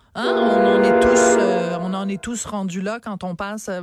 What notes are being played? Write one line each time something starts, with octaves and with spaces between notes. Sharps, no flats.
A#3 E4 F4 G4 G#4 B4